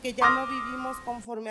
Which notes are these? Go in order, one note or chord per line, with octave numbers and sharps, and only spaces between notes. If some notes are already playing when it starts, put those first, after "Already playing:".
C6 D6 D#6 F6 A#6